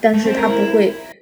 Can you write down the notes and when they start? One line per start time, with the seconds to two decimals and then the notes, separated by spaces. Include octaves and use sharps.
0.14 A3
0.26 C4
0.37 A#4
0.49 E4